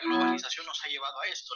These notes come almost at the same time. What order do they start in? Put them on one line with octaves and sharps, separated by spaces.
E4 B3 F#3